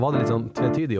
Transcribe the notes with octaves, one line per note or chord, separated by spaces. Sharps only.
G2 D3 A3 D4 F4
D3 A3 D4 F4